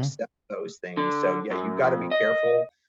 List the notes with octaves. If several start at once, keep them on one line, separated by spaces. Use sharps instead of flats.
D3
F#2
F2
D#5